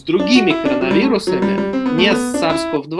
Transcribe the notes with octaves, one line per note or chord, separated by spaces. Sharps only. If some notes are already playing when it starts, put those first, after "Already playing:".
D4
F#4
E4
D4
F#3
G3
A3
F#3
G3
G3
C4
B3
A3
B3
D4
E4